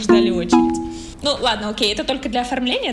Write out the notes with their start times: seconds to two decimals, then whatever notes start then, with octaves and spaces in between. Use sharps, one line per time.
0.09 A#3 F4
0.52 B3 E4 G#5